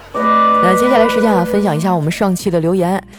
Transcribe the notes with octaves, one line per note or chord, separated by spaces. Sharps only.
A3 B4 D5 D#5